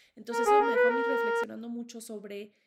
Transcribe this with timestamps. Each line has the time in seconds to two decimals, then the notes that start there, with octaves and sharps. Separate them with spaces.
0.32 A#4
0.46 G#4
0.61 A#4
0.75 B4
0.89 A#4